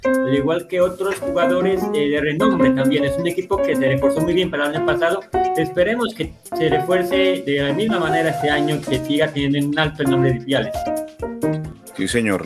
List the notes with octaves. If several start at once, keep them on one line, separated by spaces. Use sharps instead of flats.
C4 C5
C#4 C#5
C4 C5
F#3 F#4
F#4
G#3 G#4
C4 C5
C4 C5
C4 C5
C#4 C#5
C#4 C#5
C4 C5
C#4 C#5
C#4 C#5
D#4 D#5
F4 F5
F#4 F#5
F4 F5
F#4 F#5
F4 F5
C#4 C#5
D#4 D#5
F4 F5
F#4 F#5
F5
F#5
F4 F5
D#4 D#5
F4 F5
D#5
F5
D#4 D#5
A#3 A#4
D#3 D#4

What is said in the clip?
Al igual que otros jugadores eh, de renombre también. Es un equipo que se reforzó muy bien para el año pasado. Esperemos que se refuerce de la misma manera este año, que siga teniendo un alto el nombre de Piales. Sí, señor.